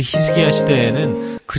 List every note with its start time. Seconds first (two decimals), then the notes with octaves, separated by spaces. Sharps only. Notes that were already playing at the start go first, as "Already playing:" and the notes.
0.14 D#3 D#5
0.28 C5
0.36 G#3
0.44 A#4
0.58 C#4 C5
0.80 C#4
1.02 A#3 A#4